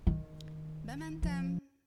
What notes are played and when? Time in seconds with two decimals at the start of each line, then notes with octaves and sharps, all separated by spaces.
0.07 D#3
1.22 F3